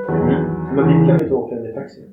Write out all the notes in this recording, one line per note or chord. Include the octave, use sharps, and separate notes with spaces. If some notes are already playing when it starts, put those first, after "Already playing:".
Already playing: B4
E2 D#3 F#3
E2 C#3 E3 G#3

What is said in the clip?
Men dit kan vi inte åka med taxi.